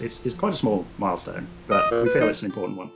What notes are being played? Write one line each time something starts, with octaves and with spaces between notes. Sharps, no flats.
D#5
A#2
B4
D#4